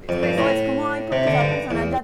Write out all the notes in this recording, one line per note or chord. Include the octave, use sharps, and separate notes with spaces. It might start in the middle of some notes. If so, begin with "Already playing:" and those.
F2
G2
A2
C3
D3
G2
E2